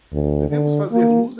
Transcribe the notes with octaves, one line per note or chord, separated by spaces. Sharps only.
D2
D3
A#3